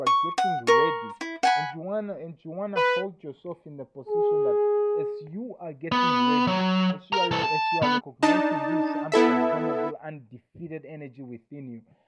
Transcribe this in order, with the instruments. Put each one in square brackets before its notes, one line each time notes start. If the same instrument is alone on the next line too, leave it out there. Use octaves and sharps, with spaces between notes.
[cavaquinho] C#6
F#5
A#4 C#6
E4
F#5 G#5 B5
[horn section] B4
[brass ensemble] G#4
[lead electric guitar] B3
F#3
A#4 A#5
C2 A4
A5
B3
[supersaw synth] D4 D#4 A5
B3 E4 A4 E5